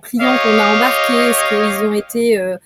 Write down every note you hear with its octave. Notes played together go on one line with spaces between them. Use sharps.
G4 C#5 D#5 F5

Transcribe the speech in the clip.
clients qu'on a embarqués, est-ce qu'ils ont été,